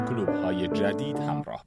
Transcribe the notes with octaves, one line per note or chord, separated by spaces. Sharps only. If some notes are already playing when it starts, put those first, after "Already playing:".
Already playing: A2 B3
D4
A3
D3